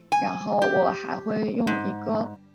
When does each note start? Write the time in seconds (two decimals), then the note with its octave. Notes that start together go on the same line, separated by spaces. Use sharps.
0.12 G#5
0.62 G4
1.67 G#2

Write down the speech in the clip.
然后我还会用一个